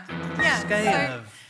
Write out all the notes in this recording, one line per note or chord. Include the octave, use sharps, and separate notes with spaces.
F2 E3
A#6
E5 G5